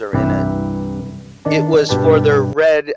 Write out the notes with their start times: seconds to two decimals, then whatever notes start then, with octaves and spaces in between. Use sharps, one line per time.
0.13 C2 G2 E3 G4 B4 E5
1.45 D#3 D4 D5 A5
1.89 G2 B2 G4 B4 A5